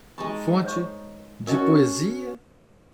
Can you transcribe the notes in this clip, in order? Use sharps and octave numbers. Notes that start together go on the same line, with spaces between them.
G#3 D#4 A5 B5 C#6
C5 C#5 C#6
C#4 F#4 A4 A#4 D#5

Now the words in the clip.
fonte de poesia